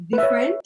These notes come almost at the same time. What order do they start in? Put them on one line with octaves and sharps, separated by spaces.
B4 E5 C#5